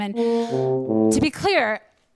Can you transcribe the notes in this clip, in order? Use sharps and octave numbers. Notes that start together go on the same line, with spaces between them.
A#3
C3
A2